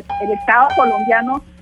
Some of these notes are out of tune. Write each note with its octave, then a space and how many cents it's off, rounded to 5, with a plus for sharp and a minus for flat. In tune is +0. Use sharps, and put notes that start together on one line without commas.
G5 +40
G5 -25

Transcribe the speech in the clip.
el Estado colombiano